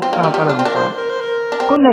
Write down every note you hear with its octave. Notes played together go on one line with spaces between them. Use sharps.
C4 F4
D4
A#3 F4
G3
G3
D4
C4
D4 A#4
C5
A#4
C5
A#4
D4
C4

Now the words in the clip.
سبحانه وتعالى المستعان. كنا